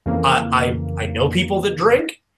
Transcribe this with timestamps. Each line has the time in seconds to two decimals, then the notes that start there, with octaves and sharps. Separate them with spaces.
0.06 F2 C#3 E3 A#3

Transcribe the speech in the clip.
I, I, I know people that drink.